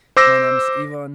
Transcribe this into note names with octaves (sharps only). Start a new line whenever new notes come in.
C5 D6 E6 A#6